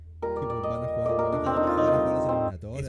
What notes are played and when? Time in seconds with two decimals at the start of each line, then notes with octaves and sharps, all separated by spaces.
0.22 A#2 G3 A#4
0.36 D5
0.50 D5
0.63 D#5
1.05 A#2 A3 D5
1.19 A#4
1.32 D4
1.46 C4
1.56 D#4
1.67 F4
1.77 D#4
1.87 C3 G3 D#4
2.29 C4